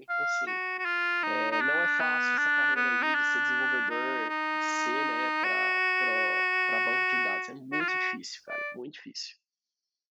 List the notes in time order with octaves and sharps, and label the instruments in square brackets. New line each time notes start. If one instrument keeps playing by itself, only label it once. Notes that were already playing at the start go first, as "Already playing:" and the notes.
[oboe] F5
F#4
F#4
F4
D#4
D#4
D4
B3
D4
B3
D#4
D4
D#4
D#4
F#4
F#4
F4
F#4
D5